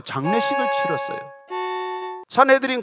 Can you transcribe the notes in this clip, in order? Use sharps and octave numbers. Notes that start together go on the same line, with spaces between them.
C#5 G#5
F#4 A5